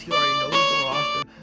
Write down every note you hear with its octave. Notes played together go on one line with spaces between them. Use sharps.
D5
C#5
D5